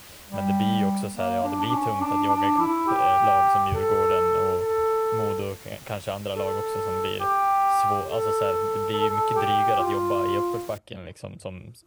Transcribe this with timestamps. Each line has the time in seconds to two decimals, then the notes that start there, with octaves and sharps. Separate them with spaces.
0.28 G3
1.15 A#3
1.44 D4
1.61 D4
1.72 C#4
2.01 D4
2.30 D4
2.59 E4
2.87 G4
3.74 A4
4.60 A4
6.33 A4
7.20 G4
8.07 A4
8.93 A4
9.08 A4
9.36 G4
9.79 F4